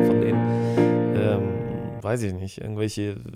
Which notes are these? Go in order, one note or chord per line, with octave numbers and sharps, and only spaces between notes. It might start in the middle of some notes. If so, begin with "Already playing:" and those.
Already playing: A#2 F3 A#3 D4
A#2
F3 A#3 D4